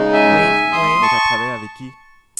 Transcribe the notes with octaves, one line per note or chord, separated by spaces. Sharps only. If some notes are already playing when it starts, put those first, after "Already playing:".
Already playing: C#3 G#3 D#4
E5 G#5
C6 D#6
A5 C#6